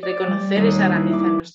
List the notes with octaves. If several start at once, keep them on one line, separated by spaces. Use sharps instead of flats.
D5
G3
D#2
E4
D6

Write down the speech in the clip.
reconocer esa grandeza en los